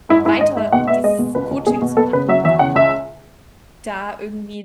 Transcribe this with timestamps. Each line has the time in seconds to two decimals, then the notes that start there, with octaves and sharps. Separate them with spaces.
0.09 G#2 E4
0.25 G#2 E4
0.41 G#2 D#5
0.56 G#2 E5
0.72 B2 F#5
0.87 B3 E5
1.04 G#3 D#5
1.19 B2
1.35 C#2 B4
1.51 C#2
1.67 B2 G#4
1.81 B2
1.97 B3 A4
2.13 C#3 B4
2.28 F#3 E5
2.44 E2 E5
2.59 C#3 F#5
2.75 C#2 E5